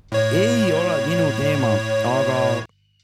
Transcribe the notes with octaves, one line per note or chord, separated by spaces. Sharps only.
A2 C#5